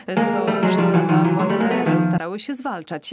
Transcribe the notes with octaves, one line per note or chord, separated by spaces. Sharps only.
G#3 A#3
G3 A3
F#3 G#3
F3 G3
E3 F#3
D#3 F3
E3 F#3
F#3 G#3
G3 A3
G#3 A#3
A3 B3
D#3 F3